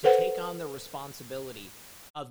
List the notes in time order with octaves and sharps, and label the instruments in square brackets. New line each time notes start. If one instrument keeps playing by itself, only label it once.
[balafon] A4 B4 C5 F#5